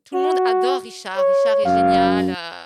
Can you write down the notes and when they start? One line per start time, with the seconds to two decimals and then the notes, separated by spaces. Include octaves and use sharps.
0.14 F#4
1.17 C#5
1.65 F#2 F5